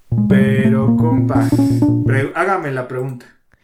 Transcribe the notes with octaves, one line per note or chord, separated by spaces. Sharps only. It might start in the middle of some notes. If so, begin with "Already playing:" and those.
A#2
G#3
A#2 G3
G#3
A#2
G#3
A#2 A3
A#2
A#3
A#2
C4
A#2
A#2 C#4
A#2 D4
C#4
A#2
D4
A#2
A#2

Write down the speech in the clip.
Pero, compa, pre- hágame la pregunta.